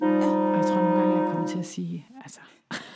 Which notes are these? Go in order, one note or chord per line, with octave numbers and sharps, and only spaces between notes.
F3 G3 D#4